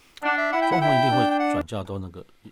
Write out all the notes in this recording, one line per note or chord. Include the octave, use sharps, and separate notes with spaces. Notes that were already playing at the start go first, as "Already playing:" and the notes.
D4 F#5
E5
E4 F#5
G5
F#5
E4 G5
D4
G5
F#5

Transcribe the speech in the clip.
装潢一定会转嫁到那个